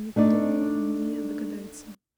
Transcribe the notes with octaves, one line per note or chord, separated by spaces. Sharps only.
A3 D4 D#4 D5